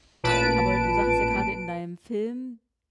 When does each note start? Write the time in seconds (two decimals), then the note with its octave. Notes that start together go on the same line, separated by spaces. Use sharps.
0.23 A1 A#2 B4 A5 D7